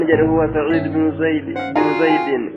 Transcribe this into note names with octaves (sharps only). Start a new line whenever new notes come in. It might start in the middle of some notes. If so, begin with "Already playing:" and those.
A1 A2 C3
G2 D#3 C#4 E5
C5 F5 F#5
F4 F#4 G#4 D5 F5 A#5
G5 G#5